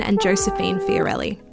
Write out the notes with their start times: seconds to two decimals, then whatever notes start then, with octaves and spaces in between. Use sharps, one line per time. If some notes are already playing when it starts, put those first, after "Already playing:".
0.17 A4
0.24 G4